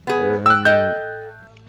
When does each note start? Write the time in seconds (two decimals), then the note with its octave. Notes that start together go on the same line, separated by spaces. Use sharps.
0.07 B3 G#4
0.46 G5 E6 F#6
0.65 A4 D#5 G5 G6